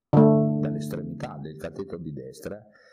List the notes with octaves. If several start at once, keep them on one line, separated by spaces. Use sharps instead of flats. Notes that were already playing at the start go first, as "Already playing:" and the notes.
D3 A3